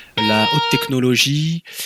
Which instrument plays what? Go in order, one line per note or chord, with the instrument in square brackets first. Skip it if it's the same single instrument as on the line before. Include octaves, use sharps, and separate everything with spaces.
[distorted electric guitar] A#4